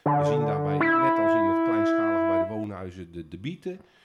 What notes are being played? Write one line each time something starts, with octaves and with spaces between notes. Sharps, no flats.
D3
E4